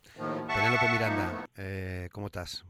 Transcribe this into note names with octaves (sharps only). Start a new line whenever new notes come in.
D#2 A2 D#3 F3
E5 F#5 A5 C#6
F3 A#3 D#4
A2 A3 B3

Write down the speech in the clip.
Penélope Miranda, eh, ¿cómo estás?